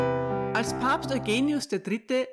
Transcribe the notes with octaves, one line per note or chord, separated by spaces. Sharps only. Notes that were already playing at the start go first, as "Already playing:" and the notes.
Already playing: E2 C3 B4
G3
C2
C3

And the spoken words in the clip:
Als Papst Eugenius III.